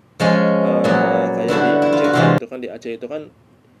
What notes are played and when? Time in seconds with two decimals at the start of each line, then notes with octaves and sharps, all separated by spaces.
0.20 F3 G#3 C#4
0.84 A#2 F#3 B3
1.48 D3 G3 B3 D4 E4 F#4
1.82 E4
1.93 F4
2.04 F#4
2.13 C3 E3 G#3 F4 G4